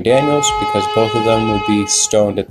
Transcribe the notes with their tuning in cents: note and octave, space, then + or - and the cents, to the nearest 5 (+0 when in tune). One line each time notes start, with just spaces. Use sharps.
G#4 +35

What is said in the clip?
Daniels because both of them would be stoned at